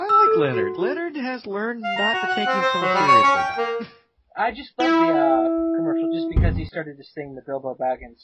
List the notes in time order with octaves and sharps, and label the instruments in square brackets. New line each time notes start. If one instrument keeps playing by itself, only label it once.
[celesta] E6
A4
F#4
[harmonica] F5
A#5
F#4
F#5
C4
C5
F#3
G3
C#5
C#4
G5
A#3
[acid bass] E4
[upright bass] F2 C4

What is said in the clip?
I like Leonard. Leonard has learned not to take himself seriously now. I just love the uh commercial just because he started to sing the Bilbo Baggins